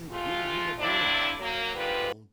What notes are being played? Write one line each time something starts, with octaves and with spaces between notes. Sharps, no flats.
C3 G#3 A3 F4
A2 C3 F3 D4 E4 D5
F#3 A#3
F2 G#2 D3 G3 F4 B4